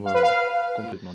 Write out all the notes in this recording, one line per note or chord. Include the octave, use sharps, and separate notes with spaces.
F5
B4
F5